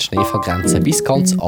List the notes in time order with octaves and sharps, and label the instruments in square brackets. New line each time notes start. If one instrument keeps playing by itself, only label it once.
[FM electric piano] E4 D5 G5 C6 D6
E6 G#6 B6
E3 F3 G3 A#3 D#4 F4
G#4
F#3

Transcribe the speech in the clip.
die Schneefallgrenze bis ganz